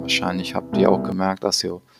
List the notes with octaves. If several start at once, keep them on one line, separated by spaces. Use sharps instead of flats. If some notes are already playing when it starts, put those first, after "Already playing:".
Already playing: E2 C3 E3 B3
C2 B2 G3